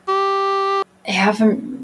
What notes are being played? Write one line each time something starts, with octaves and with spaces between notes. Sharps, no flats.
G4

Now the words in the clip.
Ja, für,